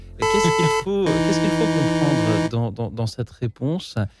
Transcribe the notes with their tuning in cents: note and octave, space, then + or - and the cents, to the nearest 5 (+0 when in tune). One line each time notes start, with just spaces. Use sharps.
A4 +0 B5 +25
E3 +0 D#4 +0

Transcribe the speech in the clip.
Qu'est-ce qu'il faut, qu'est-ce qu'il faut comprendre dans, dans, dans cette réponse?